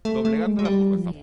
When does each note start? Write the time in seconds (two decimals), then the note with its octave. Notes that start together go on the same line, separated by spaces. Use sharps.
0.05 A3
0.25 A3
0.45 G#3
0.59 G#3
0.65 G3
0.95 F3